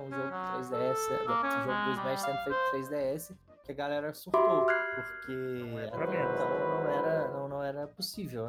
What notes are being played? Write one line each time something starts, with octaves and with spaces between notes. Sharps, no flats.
C#4
F#3
A4
A#3
C#4
G#3
G3
F5
C5
F#4 G4 E5 B5 C6 D6
F6 F#6 G#6 C7
G#1 F#3 E4 B4 C5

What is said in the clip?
um jogo do 3DS, do- um jogo do Smash sendo feito pro 3DS, que a galera surtou, porque Não é pra até menos, então não era não, não era possível,